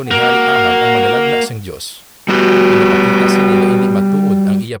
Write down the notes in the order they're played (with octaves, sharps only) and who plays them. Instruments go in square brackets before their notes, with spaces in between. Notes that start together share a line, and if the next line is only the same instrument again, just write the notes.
[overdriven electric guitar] A#3 [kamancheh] F#4
[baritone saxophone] B2 [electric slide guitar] G3 F#4 G4